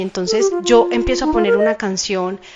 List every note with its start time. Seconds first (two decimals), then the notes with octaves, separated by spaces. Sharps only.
0.27 A4
0.39 G4
0.51 F4
0.63 F4
1.22 D#4
1.33 F4
1.46 A#4
1.58 D#5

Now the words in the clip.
Entonces, yo empiezo a poner una canción,